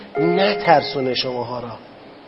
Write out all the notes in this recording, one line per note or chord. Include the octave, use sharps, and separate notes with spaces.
G#4 F5
C7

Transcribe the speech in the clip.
نترسونه شماها را.